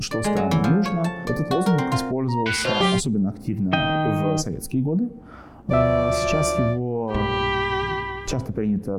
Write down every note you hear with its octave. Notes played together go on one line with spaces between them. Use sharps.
D5
G#3
F#3
E3
F3
C#5
A5
D5
F#4
A#4
C4
F4
A#5
A2 F#6
B2 F4 C5
F#3 G4
D#3 D#5 G5
D2 F3 F#3 D5 E5
B1 G2 A#2 G4 B5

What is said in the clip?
что странам нужно. Этот лозунг использовался особенно активно в советские годы. Э, сейчас его часто принято